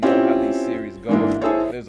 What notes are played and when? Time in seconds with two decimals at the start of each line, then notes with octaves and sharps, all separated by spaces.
0.03 C4 C#4 E4 F4 G4
1.09 G#2 E3 G#3 A#3 D4 E4
1.42 E4 G#4 A4 C5 C#5